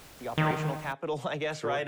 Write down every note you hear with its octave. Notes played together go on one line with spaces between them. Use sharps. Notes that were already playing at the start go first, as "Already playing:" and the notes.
D#3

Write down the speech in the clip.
the operational capital, I guess, right?